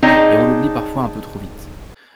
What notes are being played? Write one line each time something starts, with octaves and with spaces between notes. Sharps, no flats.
C4 D4 D#4 G#4 C#5 D#5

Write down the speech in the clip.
Et on l'oublie parfois un peu trop vite.